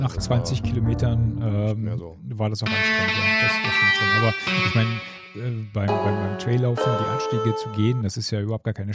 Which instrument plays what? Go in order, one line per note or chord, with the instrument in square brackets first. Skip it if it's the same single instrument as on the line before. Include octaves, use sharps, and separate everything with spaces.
[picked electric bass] F#1 F#2 A2
B1 G2 A#3
G1 E2 A#2 D4
[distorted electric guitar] A3
A3
G4
F#3
[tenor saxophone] F#3 [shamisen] E4 G#4
[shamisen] D#4 C5 [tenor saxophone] A4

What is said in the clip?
nach Das 20 war, Kilometern ähm, so. war das auch anstrengend, ja. Das, das stimmt schon. Aber ich meine, äh, beim, beim, beim Traillaufen die Anstiege zu gehen, das ist ja überhaupt gar keine